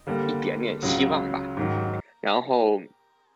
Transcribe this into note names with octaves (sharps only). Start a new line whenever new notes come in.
D3 G3 A#3
C#2 C#3 F#3
G#2 D#3 F#3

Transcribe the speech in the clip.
一点点希望吧。然后